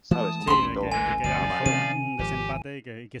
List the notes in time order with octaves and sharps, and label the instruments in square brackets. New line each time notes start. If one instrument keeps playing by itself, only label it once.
[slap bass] E3 G#3 A3 [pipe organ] A5 D#6
[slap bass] A1 D2 C#4 [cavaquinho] B5 C6
[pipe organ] D3 E3 G#3 [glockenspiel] G#5
[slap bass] G1 D2 [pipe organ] F3 D5 F5 [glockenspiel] D#7
[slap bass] C3 D#3 C#4 [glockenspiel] D#7
[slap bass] G#1 F3 [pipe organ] G4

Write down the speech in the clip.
¿sabes? Un sí, de que, de que era mejor un, un desempate y que, y que